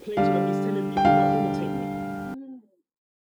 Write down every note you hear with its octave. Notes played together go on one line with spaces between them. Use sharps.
D3 G3 F5
G5
D3 G3 F5